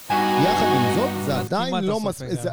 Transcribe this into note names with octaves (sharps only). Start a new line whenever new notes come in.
G2 B3 D#4 F#4 G#5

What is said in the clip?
יחד עם זאת, זה עדיין לא מספיק.